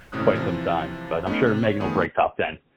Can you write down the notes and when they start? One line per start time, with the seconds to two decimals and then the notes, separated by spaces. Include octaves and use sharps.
0.12 G#1 A2 C3 C#4 D#6 F#6
0.35 C3 E3 F3
1.26 A3 B3 C#4 D#4
1.46 C3
1.63 C#5
1.80 D#3 F3 A3 B3 G#4